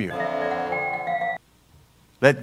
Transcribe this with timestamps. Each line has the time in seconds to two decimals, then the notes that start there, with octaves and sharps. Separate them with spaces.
0.10 F2 D3 F3 D#5
0.20 E5
0.31 E5
0.42 D5
0.51 F#5
0.72 G5
0.93 F#5
1.07 F5
1.21 F5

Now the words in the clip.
you. Let